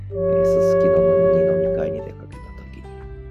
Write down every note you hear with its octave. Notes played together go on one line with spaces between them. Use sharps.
F3 G4 C#5